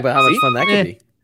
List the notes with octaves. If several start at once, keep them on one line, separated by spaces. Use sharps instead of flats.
D#6
D#6
C#6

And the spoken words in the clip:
About how See? much fun that could eh. be.